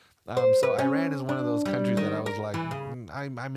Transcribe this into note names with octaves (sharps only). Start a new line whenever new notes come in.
C5
B4
C#4
D4
G3
D#3
A#4
E3
C#3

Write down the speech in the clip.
Um, so Iran is one of those countries that I was like, mm, I'm I'm